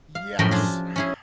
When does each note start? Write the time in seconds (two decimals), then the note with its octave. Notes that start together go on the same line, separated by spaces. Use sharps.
0.15 F5
0.39 F#2 A2 F3 A#4 G5 B5
0.51 D4 F4 G#4
0.96 C#4 E4 G#4